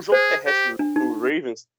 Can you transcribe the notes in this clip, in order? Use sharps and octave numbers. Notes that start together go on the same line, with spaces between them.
G#4 C5
G4
D4
D#4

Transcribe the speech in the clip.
jogo terrestre do, do, Ravens,